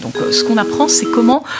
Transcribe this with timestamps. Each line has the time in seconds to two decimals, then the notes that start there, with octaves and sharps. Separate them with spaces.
0.15 B3 G#4
0.60 E4
1.05 E4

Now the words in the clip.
Donc, ce qu'on apprend, c'est comment